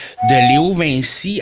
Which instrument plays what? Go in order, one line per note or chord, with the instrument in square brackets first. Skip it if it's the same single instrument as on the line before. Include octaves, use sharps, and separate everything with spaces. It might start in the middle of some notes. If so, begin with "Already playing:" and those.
[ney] F#5